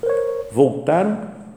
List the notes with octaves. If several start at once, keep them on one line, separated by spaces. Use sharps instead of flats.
A#4 C5 C#5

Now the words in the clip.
voltaram